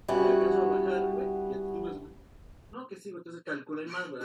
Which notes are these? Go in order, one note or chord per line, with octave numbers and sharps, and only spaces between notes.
G3 B3 C#4 E4 F#4 F#5